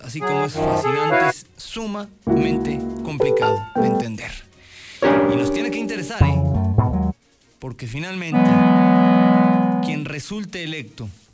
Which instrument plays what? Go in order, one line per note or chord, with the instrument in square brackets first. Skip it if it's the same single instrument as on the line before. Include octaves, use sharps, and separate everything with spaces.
[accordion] F#3 G#4
F#2 D#3 F3
G#4 A4
E4 F#4 B4 C#5 F5
[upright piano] C#2 E4 F#4 [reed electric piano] A#3
[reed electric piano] G4 A4 B4
[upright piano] A5 F6 F7
[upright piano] G3 A3 B3 [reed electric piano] G5
[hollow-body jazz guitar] C#4 D4 G4 A#4 C#5
[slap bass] F2 C#3 E3
F#2 A3
G#2 B2
D#2 F#3 G#3
[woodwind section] E3 F#3 G#3 B3